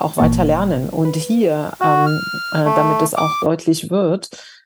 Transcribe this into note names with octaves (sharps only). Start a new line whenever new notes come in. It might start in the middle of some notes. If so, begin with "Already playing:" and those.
G1 A#2 E3 A#3 A5 C#6
B4
F#4
F6
A3
D6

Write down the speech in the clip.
auch weiter lernen. Und hier, ähm, äh, damit es auch deutlich wird,